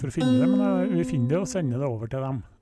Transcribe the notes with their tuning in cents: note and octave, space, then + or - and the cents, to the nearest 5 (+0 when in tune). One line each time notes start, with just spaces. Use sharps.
C4 -45